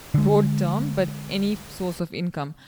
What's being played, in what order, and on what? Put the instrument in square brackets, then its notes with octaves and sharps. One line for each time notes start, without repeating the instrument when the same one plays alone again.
[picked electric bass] D3 G#3